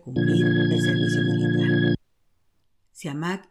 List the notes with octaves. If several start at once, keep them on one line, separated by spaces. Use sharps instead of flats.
A#2 D3 F3 G#6